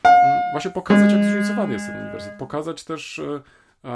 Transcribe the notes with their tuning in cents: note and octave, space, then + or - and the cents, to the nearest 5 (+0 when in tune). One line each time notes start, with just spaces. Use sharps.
F5 +40
G#3 -20